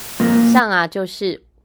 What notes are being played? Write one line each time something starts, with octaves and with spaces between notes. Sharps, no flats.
F2 A#2 A#3